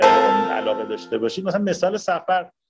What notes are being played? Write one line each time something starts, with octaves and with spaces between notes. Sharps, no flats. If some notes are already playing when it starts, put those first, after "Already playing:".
F3 C4 A4 A#4